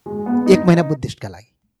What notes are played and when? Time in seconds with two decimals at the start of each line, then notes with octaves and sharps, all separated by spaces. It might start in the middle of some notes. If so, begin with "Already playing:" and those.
0.06 G#3
0.26 B3
0.46 D#4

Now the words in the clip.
एक महिना बुद्धिस्टका लागि।